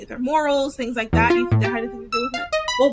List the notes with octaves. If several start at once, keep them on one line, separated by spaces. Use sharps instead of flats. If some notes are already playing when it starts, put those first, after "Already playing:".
E2
F4
A2
G4
E6
F5
D#5
B5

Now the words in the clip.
get their morals, things like that. Do you think that had anything to do with it? Well,